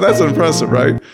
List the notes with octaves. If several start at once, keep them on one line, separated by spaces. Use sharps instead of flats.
A#2 D#5
G#3
F3
A#2